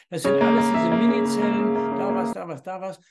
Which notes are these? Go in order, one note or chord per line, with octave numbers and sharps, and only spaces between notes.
C#3 C#5
A#3
A#3
C#3 E5
A#3
C#3
C#3
A#3
C#3
A#3
C#3
A#3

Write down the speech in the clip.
Das sind alles diese Minizellen, da was, da was, da was.